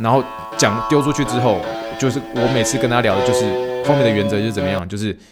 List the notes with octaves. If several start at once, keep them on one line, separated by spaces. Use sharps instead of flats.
A2
A2
G#2
A2
A2
B2
C#3
C#3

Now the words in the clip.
然后讲丢出去之后，就是我每次跟大家聊的，就是后面的原则就是怎么样，就是